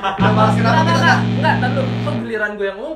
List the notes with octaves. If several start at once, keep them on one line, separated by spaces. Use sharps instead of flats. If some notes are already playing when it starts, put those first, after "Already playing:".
A#2 F#3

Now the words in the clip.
Udah malas kenapa enggak, kita enggak, enggak enggak, entar lu, kok giliran gue yang ngomong